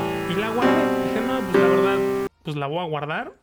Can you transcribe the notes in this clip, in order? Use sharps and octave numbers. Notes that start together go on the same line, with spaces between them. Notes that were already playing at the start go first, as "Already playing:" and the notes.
Already playing: A2 E3 G3
B2 G3 C4
C3 G3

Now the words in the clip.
Y la guardé. Dije, no, pues la verdad, pues la voy a guardar.